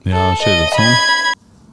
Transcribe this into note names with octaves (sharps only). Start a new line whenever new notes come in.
A4
D#5
B5 G#6